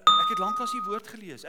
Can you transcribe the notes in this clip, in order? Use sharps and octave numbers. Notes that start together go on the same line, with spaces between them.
D#6